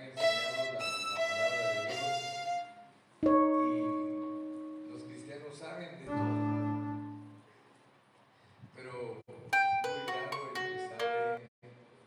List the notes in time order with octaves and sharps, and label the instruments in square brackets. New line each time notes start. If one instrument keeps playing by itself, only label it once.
[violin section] E5
E6
E5
F5
[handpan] D#4 C#5
[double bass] A2 D4
[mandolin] G5
B4
F#4
C#6
F#4
A#3